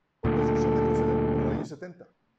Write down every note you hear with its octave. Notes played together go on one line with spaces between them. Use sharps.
D2 A#2 A4